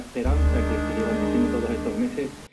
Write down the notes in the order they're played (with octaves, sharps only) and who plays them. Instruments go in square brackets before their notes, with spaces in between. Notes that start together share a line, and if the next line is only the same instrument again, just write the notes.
[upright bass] D2 [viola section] D#3 G#3 D4